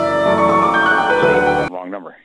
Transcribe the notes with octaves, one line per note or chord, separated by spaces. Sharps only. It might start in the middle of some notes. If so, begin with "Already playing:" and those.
Already playing: F#1 F#2 E3 D5 E5
F#2 E3 A3 D5
C#6
C#6
D6
G6
F#6
G5
B4
D2 D3 F#3 B4
F#5
G5